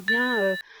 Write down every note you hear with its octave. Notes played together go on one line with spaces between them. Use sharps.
A6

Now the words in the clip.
bien euh,